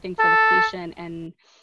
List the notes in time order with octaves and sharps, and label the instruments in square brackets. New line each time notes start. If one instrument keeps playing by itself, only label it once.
[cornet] A4